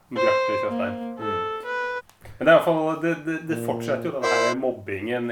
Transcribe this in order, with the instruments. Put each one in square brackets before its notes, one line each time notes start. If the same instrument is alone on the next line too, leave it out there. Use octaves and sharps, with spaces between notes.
[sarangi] C5
A#3
A4
B4
[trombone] A#2
[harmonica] E4 C5 [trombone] A#4